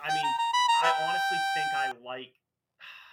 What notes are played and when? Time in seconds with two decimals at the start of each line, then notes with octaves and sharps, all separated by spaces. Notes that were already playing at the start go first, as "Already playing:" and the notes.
0.09 G5
0.23 A#5
0.38 A#5
0.53 B5
0.68 A#5
0.83 B4 E5 G5